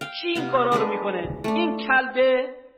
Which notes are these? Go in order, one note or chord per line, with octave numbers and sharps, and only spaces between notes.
F5 G5
C3 B3 F5
G#3 D4 G#4 B4
A3 D4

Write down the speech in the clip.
کی این کارا رو می‌کنه؟ این کلبه